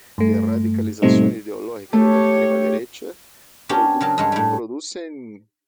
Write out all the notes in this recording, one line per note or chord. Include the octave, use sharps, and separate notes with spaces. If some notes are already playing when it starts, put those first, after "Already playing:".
G2 A3
G#2 B2 G3 A3 C4 D#4
A3 G4 C#5
B3 C#4 D4 G4 A#4 C#5
C#3 F#3 A#4 A5
G2 G#3 C#5
A2 G3